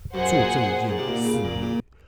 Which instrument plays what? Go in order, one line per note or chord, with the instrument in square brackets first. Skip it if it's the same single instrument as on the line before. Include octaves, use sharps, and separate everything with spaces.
[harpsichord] F#2 [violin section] G#4 C5 F#5
[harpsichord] A#2
G#2
C3
A#2
C#3
A#2
A#2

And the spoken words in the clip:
做这一件事业。